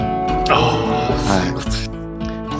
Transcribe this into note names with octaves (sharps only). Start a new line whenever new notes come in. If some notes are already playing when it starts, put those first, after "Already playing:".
Already playing: F#3
D3
D#3
D3
D3
B2